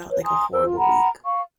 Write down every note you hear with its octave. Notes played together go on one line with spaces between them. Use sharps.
B4 C#5
G#5 A#5 C6 D#6
A#4 C5 E6
F4
F#5 A#5 B5
F5 C#6